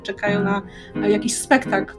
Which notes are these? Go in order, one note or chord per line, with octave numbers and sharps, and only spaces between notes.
C#3 F#3 B3 E4
D#3 G#3 B3 D#4
D#3 G#3 B3 D#4